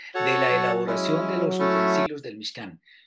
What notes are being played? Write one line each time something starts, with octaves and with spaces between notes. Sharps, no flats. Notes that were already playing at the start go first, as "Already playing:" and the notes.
F#4 A4 C#5
F#3
G#3 C#4 E4
F#3
A3 C#4 E4 A4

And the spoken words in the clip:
de la elaboración de los utensilios del Mishkan